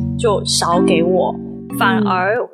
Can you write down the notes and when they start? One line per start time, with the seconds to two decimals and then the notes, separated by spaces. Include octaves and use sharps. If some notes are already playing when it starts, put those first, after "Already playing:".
Already playing: E2 C#3 F#3 A#3
0.72 F#3 A#3 C#4 E4 G4
1.70 B2 G3 C#4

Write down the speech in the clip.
就少给我。反而